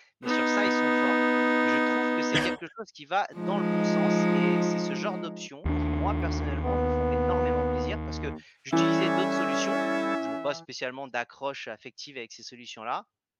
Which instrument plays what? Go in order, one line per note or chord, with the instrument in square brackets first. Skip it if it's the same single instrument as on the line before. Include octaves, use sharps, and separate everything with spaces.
[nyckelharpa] B3 D#4
[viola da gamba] F3 G#3 D#4
[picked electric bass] D#2 D4
[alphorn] B3
[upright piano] E3 [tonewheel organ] G3 E4 A4 [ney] C#4 [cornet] E5